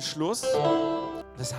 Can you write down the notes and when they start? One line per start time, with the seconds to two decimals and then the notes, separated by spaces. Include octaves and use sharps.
0.43 C4
0.54 D3
0.65 E4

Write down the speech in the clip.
Schluss. Das